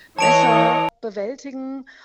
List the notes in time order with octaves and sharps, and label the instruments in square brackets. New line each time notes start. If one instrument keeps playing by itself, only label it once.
[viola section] E3 C#5 D#5 [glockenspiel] A5 D7 F7